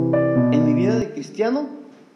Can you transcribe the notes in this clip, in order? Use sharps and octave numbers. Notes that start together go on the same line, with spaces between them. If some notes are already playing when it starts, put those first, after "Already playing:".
Already playing: C3 E3
D5
B2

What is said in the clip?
en mi vida de cristiano,